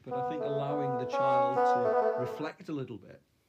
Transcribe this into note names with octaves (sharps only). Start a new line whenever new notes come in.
B3
A3
B3
C#4
B3
A3
B3
A3